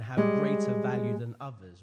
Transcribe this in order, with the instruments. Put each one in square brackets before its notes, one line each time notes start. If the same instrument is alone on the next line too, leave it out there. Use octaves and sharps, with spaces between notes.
[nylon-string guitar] G3 G#3